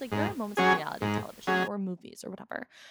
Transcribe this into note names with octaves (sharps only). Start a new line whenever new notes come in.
G#2
F#3 C#4 G#4
G#2
F#3 C#4 G#4